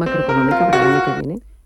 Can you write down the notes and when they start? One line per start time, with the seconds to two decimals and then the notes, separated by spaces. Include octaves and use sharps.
0.06 C4
0.29 A#4
0.51 F4
0.73 F#4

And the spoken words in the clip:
macroeconómica para el año que viene.